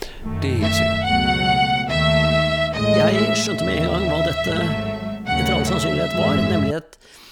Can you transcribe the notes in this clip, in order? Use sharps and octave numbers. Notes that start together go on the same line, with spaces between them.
F#2 D#3 A3
E5
C#2 B2 F#3 A3 F#5
D#2 D#3 A3 E5
A1 A2 G#3 D#5
E5
D#2 C#3 E3 E5
G#1 G#2 F#3 A3
D#2 C#3 F#3 A3 F#5
E5
G#1 F#2 E3 G#3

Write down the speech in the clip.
Det er helt sikkert. Jeg skjønte med en gang hva dette etter all sannsynlighet var, nemlig et